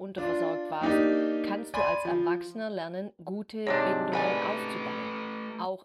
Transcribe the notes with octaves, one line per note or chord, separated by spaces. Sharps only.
D4 F4
A#3 D4 D#4 G4
D5 G#5 B5 C6
F3
G#2 C3 D4 C#5
A3 B4 D5 G#5 B5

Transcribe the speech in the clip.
unterversorgt warst, kannst du als Erwachsener lernen, gute Bindungen aufzubauen, auch